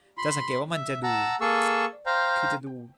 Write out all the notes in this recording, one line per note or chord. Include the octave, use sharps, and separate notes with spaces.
B5 C6
E5
F#5 A5 A#5 E6
A#3 G#4 A4 C#6 E6
C5 F5 G5 A#5